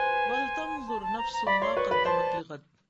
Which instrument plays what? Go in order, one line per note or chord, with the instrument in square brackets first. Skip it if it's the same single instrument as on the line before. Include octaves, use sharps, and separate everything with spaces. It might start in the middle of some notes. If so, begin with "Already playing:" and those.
Already playing: [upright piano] B4 C5 [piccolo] G#5
[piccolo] A5
A5
A#5
A#5
[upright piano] D5 [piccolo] B5
[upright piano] C#5 [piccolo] C6
[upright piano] B4 [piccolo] C#6
[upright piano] B4 [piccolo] B5
[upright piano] C5 [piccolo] A5